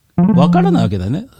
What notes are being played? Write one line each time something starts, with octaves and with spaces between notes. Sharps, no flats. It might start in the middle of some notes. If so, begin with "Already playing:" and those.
F3
F#3
A3
F3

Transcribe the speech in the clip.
わからないわけだよね。